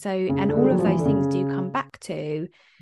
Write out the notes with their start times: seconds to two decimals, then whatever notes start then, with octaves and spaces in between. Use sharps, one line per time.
0.29 C#3
0.49 D3
0.57 G#3
0.64 G3
0.71 F#3
0.79 F3
0.86 E3
0.99 D3
1.05 C#3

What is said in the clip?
So and all of those things do come back to